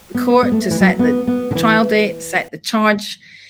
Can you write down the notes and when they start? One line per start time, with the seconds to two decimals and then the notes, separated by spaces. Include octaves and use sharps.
0.15 B3
0.43 B3
0.52 A3
0.71 E3
0.80 F#3
0.99 B3
1.27 B3
1.51 D3
1.55 E3